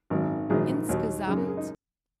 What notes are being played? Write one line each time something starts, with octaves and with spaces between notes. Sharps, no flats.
G#1 F#2 D#3 F#3
A#1 G#2 D#3 F#3 G#4
D#2 D#3 F#3
F#2 C#3 F#3 G#4
A#4
G#4
D#4